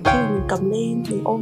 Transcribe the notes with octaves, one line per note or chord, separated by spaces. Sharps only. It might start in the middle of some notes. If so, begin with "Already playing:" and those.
G#4 C5 C#5 F5 G5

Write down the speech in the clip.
khi mà mình cầm lên mình ôm